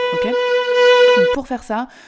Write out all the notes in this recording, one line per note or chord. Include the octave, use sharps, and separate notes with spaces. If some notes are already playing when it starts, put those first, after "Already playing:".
Already playing: B4
B4
B4